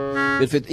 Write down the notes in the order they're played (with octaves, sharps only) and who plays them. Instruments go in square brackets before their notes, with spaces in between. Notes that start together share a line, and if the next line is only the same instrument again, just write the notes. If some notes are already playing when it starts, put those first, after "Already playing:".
Already playing: [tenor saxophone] C#3
[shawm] C#4